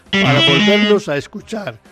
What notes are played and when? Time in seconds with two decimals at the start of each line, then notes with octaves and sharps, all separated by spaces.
0.14 G3
0.25 C3
0.37 E4
0.48 E3
0.59 G#3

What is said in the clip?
para volvernos a escuchar.